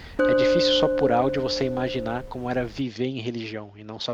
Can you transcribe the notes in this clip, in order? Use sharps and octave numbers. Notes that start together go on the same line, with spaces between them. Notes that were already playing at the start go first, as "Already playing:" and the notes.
D4 C5 F#6